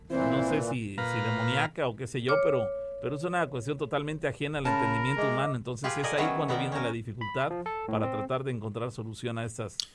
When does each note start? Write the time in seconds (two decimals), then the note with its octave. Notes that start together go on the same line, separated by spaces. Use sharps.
0.10 A#2 E3 C4 E4 C5
0.98 A#2 B4 F5 A#5
2.28 C#5 D6 F6
4.65 C#3 A#4 A5 B5
5.17 G#3 D#5 E5 D6
5.84 F4 G4 G#4 B4 F5
6.03 A4 A#4 D5 D#5 G#5
6.18 D#3 E3 F#3 B3 C#4
6.48 D#3 B3 A#4 D5 G5
6.72 C#4 A#4
7.21 B5
7.50 F3
7.66 A4
7.88 A2
8.04 C4